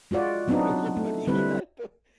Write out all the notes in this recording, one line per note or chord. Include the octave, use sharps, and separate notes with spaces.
G#3 F4 F#4 D5
F#3 B3 C4 D4 D#4 F#4
A3
D3 G3 C4 E4 B4